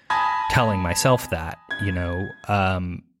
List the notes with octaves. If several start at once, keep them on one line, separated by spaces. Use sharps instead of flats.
G#5 A5 B5 D#6 G#6 A#6
G#6